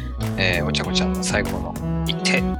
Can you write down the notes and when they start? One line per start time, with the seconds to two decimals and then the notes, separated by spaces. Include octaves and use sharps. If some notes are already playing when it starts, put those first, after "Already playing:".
0.18 A2
0.49 D2
0.86 F#3
1.29 F#1
1.79 E3
2.20 F#3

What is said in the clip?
えーおちゃこちゃんの最後の行って